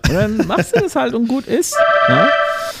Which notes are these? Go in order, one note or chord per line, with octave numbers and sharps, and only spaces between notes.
D5 E5 G6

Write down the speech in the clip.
Und dann machst du das halt und gut ist. Ja.